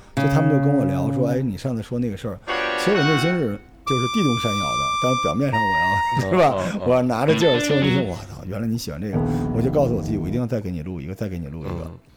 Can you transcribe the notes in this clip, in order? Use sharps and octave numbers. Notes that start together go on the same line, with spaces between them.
C#3
F3 B3 D4 F#4 G4 C#5
A2 F#4 F#5
D6
A#5
A2
A4
D4
D4
F#3
D#1 A#1 B3 A#4 D#6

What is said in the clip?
就他们就跟我聊说，哎，你上次说那个事儿，其实我内心是就是地动山摇的，但是表面上我要 是吧？我要拿着劲儿，其实我内心我操，原来你喜欢这个，我就告诉我自己，我一定要再给你录一个，再给你录一个，嗯。